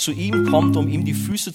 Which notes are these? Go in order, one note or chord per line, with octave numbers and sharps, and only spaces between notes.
G#2
G#3 F4
C#4
G#2
C#4
C#3
G#3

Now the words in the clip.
zu ihm kommt, um ihm die Füße